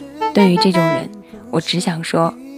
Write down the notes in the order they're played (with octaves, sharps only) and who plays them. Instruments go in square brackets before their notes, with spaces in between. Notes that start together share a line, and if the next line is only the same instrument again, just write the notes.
[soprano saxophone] A4
A#4
A4
E4